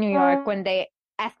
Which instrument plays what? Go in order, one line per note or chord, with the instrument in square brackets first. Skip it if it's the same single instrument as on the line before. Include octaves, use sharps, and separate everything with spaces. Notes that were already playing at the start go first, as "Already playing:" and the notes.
[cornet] C#4